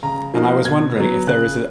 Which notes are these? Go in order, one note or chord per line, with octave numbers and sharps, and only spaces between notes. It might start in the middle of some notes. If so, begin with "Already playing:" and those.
C#3 A#5
F3 A#3 D#4
B2 G#6
F#3 B3
C#3 F#6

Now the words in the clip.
And I was wondering if there is a.